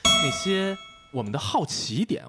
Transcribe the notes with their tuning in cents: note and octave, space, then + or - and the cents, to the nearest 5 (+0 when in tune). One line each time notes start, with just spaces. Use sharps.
E5 +0 C#6 +0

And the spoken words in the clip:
那些我们的好奇点。